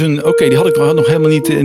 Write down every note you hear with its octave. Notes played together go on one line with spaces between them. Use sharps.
A#4
E4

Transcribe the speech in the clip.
een, oké, die had ik nog nog helemaal niet in